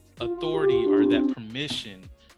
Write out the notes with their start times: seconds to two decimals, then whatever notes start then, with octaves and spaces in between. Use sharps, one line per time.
0.21 F4
0.37 F4
0.54 G4
0.70 F4
0.86 D4
1.03 C4